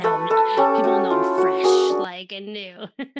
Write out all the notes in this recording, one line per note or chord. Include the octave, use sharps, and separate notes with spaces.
A3 A4 B4
A3 A4 B4
C#4 G4 A4
A3 F#4
E4 F4
A3 F#4
A#3 F#4 G#4
D4